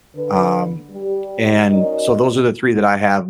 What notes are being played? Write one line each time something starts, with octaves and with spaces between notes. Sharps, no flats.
D3 B4
G3
C#4 D#4 F#4 A#4 D5 D#5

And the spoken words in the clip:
Um, and so those are the three that I have.